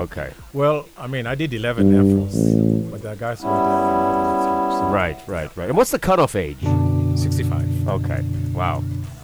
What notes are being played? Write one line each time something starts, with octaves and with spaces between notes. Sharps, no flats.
G2
A1
G3 B3 C#4 E4
F#2 B2 D3 D4